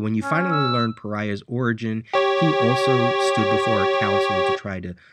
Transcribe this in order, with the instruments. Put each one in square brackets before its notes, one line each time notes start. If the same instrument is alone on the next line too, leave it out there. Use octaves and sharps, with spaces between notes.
[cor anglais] C#4
[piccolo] E6
[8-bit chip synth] G4 C#5